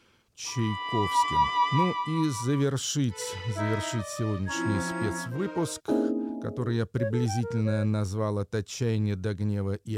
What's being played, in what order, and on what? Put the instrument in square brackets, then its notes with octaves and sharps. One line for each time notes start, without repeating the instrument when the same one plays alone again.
[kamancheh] B5 D6
[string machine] A4 B4 B5
[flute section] D#4 E4 E5 [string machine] D#5
[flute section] D5
[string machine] F3 C4 E4 [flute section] C#4 A#5 G#6
[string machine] D#4 A#4 [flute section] C5
[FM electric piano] A#3 C4 C#4 D#4 E4 G#4
[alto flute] C#5
A4
G5
A#4
C#5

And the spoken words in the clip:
Чайковским. Ну и завершить, завершить сегодняшний спецвыпуск, который я приблизительно назвал «От отчаяния до гнева и